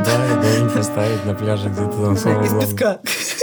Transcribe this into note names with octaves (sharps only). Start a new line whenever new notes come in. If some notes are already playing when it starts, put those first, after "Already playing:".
Already playing: D#4
D4
B2 D4
A#2 G#3
A3
A#3
B3
A#3